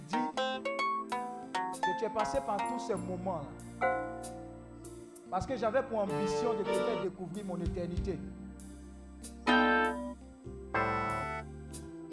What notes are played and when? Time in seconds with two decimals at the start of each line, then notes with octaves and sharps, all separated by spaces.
0.13 D#3
0.37 C4
0.65 C#5
0.79 C#6
1.12 B3
1.55 F#3
1.83 A5
2.19 C#3
2.59 A#3
3.81 F#4 C5 F5 F#5 G#5 E6
6.06 D3 A4
6.65 F#3 B3 A4 A#4 D5
9.47 B3 D#4 F4 A4 D5 G5 B5
10.74 A2 G3 A4 C5 E5 F#5